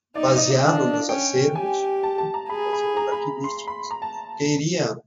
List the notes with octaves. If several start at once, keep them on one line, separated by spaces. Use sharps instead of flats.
D#4 D5
D#5
D#5
D#5
D4 F5
C#4 G5
G4 G#5
A5
A5
A#5
G#4 B5
B5
A#5
B5
C6
B5
A#5
A5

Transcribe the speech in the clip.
baseado nos acervos, né, nos acervos arquivísticos, que iria